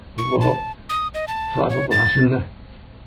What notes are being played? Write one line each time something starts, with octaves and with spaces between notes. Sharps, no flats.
C#6
A5
D#6
D#5
A5
C#5
A6